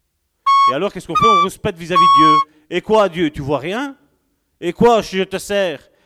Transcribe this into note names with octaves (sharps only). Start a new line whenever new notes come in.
C#6
D#6
D6
C#6